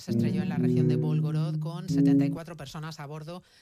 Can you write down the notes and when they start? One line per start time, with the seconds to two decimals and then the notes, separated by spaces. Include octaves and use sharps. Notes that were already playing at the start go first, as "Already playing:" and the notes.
0.08 A#2 G#3
0.20 E3
0.24 F#3
0.38 F#3
0.54 B2 E3
0.77 D#3
1.89 C#3 E3